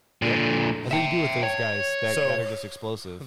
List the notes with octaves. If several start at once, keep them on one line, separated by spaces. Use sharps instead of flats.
A#2 D3
E5 G5
C#5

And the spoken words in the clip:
Yep. That's what you do with those guys that, So- that are just explosive.